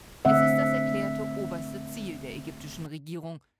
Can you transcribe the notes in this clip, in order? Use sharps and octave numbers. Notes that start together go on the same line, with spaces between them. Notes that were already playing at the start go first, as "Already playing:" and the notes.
D3 A3 C4 E5 F#5